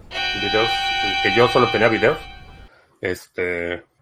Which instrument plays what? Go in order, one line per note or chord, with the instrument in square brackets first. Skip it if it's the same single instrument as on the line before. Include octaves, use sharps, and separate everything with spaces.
[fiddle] F#4 G5